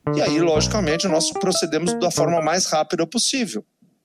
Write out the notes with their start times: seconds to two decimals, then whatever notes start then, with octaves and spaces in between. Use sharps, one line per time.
0.07 D3
0.27 D3
0.56 B1
0.90 D5
1.09 D#4
1.35 G4
1.55 E5
1.88 A#3
2.17 D3
2.37 D#5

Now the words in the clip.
E aí, logicamente, nós procedemos da forma mais rápida possível.